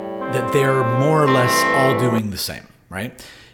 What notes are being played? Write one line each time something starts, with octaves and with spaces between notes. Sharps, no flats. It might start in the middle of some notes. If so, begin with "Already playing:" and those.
Already playing: A2 G3
C4 C5
G2 E3 A3 C4